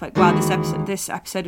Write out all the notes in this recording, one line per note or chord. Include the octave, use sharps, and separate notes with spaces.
D#2 D#3 E3 G#3 F#4